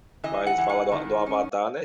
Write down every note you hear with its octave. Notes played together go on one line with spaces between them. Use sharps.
E3 D#5
F#5
E3
F#5
D#3
C#4